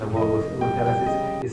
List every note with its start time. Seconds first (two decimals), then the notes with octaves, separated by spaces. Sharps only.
0.16 F1 D#5
0.61 G3 G5
0.86 G5
1.06 C#3 D#5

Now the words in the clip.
the world will, will tell us it's, it's